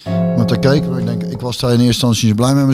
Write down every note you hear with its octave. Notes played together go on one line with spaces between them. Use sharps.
G#2 F3 F#3 C#4 E5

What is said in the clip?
Want daar keken we, ik denk, ik was daar in eerste instantie blij mee, maar